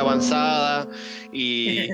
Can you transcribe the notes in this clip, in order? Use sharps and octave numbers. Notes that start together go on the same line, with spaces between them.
A3 B3 C5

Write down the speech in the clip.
avanzada y,